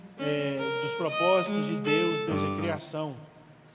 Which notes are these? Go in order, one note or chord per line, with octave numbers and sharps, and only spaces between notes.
C#4
A#4
D#5
G#3
A4
G2